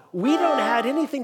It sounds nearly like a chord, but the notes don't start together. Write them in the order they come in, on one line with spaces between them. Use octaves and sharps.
A4 G4 E5 D4 D#5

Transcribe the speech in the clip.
We don't add anything